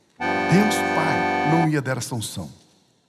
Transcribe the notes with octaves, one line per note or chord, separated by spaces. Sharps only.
G2 F3 B3 F#5 G5 A5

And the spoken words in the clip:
Deus Pai não ia dar essa unção.